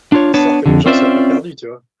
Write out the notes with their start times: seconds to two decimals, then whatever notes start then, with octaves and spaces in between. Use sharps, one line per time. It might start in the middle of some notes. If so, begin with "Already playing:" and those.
0.12 D4 F4 C#5
0.34 B3 D4 C#5 A5
0.66 F2 D3
0.86 C4 C#4 F4 C5 D5 E5